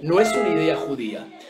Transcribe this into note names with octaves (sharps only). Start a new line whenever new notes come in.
F5
E5
G#4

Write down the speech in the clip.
no es una idea judía.